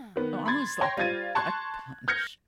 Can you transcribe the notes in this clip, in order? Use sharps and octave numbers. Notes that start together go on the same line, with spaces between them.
D#3 B3
B5 C6 G#6 A6
C#5 G5 C6 G#6 A#6
G3 F4 C5 G#6 A6 D#7
A5 C6 C#6 F#6 G#6
F6 G6 G#6 A#6 C#7